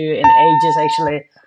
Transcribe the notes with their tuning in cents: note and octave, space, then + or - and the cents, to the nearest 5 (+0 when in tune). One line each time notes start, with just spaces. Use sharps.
A5 +45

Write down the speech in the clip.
in ages actually